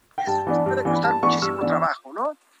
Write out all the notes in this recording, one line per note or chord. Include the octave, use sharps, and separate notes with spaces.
G5
G2 A5
E3 B3 D4
G2
E3 B3 D4
B5
G2 A5
E3 B3 D4 C#6
G2 E6
E3 B3 D4